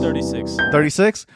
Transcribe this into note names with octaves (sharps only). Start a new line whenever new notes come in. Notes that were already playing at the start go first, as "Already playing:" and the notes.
Already playing: E2 C3 E3 G3 D4
G6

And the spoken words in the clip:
Thirty six. 36?